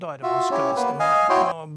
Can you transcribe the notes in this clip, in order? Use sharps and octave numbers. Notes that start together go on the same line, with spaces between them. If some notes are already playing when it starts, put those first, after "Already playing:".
F4 F#4 E5
C#4 E4 G4 C#5
A#3 B3 B4
D#5 F5 G#5
E4 F#4 C#5 G5 C6